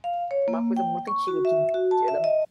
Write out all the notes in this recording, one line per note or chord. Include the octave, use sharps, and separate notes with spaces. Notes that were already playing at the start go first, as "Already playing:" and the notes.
F5
C#5
A#3
G5
C#6
F#4
E5
F#4
A5
E5
D#5